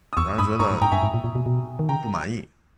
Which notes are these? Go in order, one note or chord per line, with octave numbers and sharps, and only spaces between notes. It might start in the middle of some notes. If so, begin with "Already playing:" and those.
D#6
E2 C#6 E6
G2 B5 D#6
G#2 A#5 C#6
G#2
G#2 G5 A#5
G2 E5 G#5
G#2
A#2
A#2
B2
B2
D#3
C#3 G5 A#5